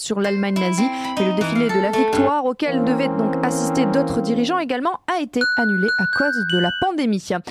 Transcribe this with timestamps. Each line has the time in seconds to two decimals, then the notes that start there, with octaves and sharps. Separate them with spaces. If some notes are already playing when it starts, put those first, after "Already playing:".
0.24 C5
0.56 E4
0.78 C4
1.04 B5
1.17 D#4
1.41 E3
1.55 F5
1.69 A4
1.93 A3
2.13 G2
2.67 E3 A#3 C4 C#4
5.41 F#6
5.88 F#6
6.13 G6
6.50 F#7